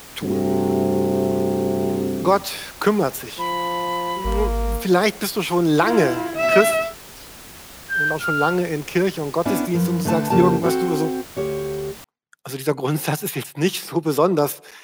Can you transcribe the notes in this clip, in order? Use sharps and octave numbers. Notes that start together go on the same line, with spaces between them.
G2 C3 A3 C4 F#4
F3 B5
G#1 A#3
E4 F4
E5
G6
F6
B3 C#4 D4 E4
F#2 F3 B4
D3 A3 B4 A5
F2 G#2 C#3 A#3 G4 A5
C4 F#4 A4 C5
D2 G4 C#5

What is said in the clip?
tue. Gott kümmert sich. Vielleicht bist du schon lange Christ und auch schon lange in Kirche und Gottesdienst und du sagst, Jürgen, was du also, also dieser Grundsatz ist jetzt nicht so besonders